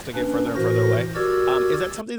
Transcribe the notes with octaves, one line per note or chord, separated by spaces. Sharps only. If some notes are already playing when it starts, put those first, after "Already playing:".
A#3 C#4 D4 B4
A2 E3 F#4 A#4 C5 A#6
F#4 G4 A#4 D5 E6 G#6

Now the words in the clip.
Yeah. to get further and further away. Um, is that something